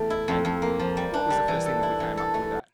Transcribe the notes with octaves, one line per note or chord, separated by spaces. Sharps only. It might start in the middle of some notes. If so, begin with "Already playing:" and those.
Already playing: E2 A3 G4
E4
F2
F2
A#3
F3
G3
D4
G3
E3
A4
E4
E3
A4
A3